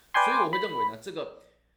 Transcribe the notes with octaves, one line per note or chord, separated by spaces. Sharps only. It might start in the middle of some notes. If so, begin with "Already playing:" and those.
B4 D5 G5 G#5 C6
B5